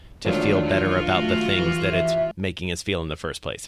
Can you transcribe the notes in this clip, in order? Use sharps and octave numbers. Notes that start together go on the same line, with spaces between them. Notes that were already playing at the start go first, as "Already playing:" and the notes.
D#3 F3 F#3 G#3 A3 D4 F4
E3 F4 F#4
A3
E3 G4
E5